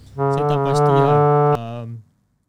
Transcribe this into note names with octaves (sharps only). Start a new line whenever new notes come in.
C#3
D3
C#3
D3
C#3
D3